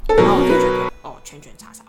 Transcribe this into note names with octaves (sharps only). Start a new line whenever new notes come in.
A4
B2 F#3 A#4
B4